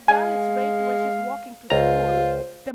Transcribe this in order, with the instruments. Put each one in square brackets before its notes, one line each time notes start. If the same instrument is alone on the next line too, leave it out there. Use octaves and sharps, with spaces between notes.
[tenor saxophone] G#3 [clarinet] F5 [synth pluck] G#5
[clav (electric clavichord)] C#2 A#5 [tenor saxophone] F4 [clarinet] C5